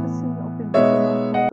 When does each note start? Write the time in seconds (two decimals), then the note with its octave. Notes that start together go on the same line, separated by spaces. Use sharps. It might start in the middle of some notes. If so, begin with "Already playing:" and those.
Already playing: A2 E3 B3
0.74 B2 G#3 B3 D#4 C#5 E5
1.34 D#5 F#5